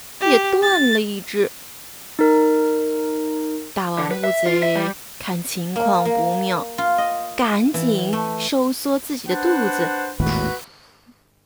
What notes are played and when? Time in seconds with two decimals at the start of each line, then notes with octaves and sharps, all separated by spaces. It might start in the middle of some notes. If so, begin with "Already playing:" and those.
0.21 G4
0.62 A6
2.19 D#4 A#4
3.99 D3
4.11 B4
4.24 E5
4.46 F4
4.63 E5
4.76 G3
5.76 A#3
6.05 A#3
6.78 F4
6.98 D#5
7.74 E3
8.13 A3
9.28 D4 B4 C5 F#5
10.20 G#1 D#2 A2 F#4 B4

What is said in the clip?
也断了一只。大王乌贼看情况不妙，赶紧收缩自己的肚子，噗，